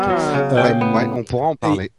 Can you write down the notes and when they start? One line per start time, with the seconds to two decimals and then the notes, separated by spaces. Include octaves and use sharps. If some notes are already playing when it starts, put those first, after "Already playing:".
Already playing: B3
0.10 F#3
0.34 C#3
0.57 C#3 G5
0.81 B3